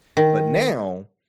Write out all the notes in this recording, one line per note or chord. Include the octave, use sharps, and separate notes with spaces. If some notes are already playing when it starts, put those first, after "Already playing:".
D#3